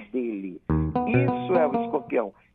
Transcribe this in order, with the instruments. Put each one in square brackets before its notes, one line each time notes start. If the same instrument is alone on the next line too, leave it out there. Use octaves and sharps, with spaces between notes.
[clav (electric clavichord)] D#2
B3
B2
B3
B3
A#3